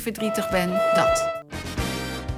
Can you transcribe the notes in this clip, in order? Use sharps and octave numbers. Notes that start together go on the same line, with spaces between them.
E5
E5